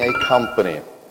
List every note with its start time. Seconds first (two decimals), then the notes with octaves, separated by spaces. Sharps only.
0.02 D7
0.08 E6
0.15 F6
0.21 F7